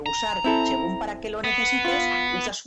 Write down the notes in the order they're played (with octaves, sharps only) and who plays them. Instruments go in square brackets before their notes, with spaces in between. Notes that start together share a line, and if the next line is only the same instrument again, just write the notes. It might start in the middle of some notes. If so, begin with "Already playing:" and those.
[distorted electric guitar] A#5
[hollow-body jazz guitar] C4 E4 A4
[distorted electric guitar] B3
[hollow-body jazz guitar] F4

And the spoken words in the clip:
usar según para qué lo necesites, usas